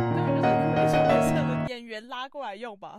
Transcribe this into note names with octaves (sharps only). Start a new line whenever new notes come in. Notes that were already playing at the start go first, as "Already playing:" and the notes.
Already playing: A#2 F#5 A#5
D#3
C#4
A#3 D#5 F#5
D#3
D#3 D#5 F#5
C#4 D#5 F#5
F#5
A#3 C#5 E5
D#3